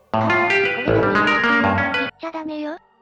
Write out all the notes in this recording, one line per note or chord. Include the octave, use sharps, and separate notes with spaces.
A2
F4
G4
B4
A1
G3
G#3
A#4
A#3
G2
C#4
B4